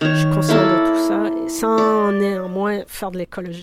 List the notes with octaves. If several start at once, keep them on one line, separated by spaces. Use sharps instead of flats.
D#3 C#5
A#3 E4 A4 A#4
D5